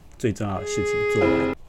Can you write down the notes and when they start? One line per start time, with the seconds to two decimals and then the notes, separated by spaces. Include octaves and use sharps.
0.59 G#4
1.21 F1 C4 E4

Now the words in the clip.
最重要的事情做完。